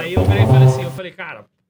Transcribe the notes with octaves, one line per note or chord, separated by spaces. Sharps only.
F#2
G2
A2
C3